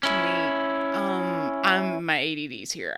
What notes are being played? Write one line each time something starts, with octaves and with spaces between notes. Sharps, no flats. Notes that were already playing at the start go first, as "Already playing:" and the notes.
C#4 E4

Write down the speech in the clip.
Can we? um, I'm my ADD's here.